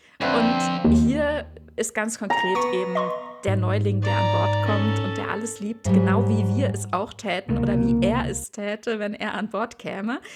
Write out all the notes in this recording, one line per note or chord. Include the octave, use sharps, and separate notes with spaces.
F2 D3 A3 C4 B4
D#2
A#5
B3 C#6 C#7
D#5 C6 C#6
G#2
D5 A#5
C#4 A4
G#2 F#3 G3
C#2 C3 D#3 A#3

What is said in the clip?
Und hier ist ganz konkret eben der Neuling, der an Bord kommt und der alles liebt, genau wie wir es auch täten oder wie mhm. er es täte, wenn er an Bord käme.